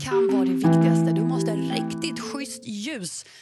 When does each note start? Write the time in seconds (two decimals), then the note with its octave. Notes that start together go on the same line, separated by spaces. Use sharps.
0.11 G4
0.29 C4
0.46 C4
0.64 E3 A3
0.81 A3
0.99 A3
1.17 A3
1.34 G4
1.52 C4
1.70 A3
1.87 A3
2.05 A#3
2.23 A4
2.40 C5